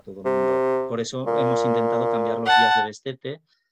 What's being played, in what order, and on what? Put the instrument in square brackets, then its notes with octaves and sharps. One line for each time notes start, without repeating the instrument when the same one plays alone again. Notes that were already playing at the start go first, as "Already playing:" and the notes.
[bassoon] C3
A#2
[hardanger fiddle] F#5 A5